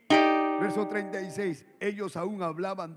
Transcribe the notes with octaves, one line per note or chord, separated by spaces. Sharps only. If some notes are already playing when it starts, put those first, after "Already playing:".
D#4 G4 D5